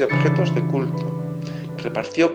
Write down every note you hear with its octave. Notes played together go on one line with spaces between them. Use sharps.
C#3 E3 D4 E4 A6 C#7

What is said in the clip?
y objetos de culto, repartió